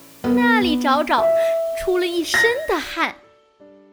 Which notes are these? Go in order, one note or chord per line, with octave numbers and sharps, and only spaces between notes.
B3
E5
A#6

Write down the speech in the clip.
那里找找，出了一身的汗。